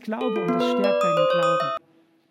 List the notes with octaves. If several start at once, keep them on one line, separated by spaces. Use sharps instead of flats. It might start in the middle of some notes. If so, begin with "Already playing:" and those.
A4
F4
B3
B4
D5
D#6
C5
C#5
D#6
E5